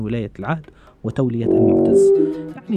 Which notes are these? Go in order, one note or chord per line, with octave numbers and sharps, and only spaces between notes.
F#1
G4
D#4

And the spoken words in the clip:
ولاية العهد وتولية المعتز. يعني